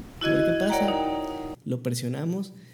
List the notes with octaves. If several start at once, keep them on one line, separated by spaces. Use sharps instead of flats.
E4 F#4 D#5 G#6
A#4 C#5 D5 F#5 G5 A#5
D#4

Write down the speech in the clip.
a ver qué pasa, lo presionamos,